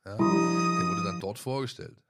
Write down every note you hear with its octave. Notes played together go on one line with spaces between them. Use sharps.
F3 G3 E4 G4 D#5 D#6